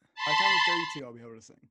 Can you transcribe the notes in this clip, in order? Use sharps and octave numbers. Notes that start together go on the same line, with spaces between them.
A5 B5 C6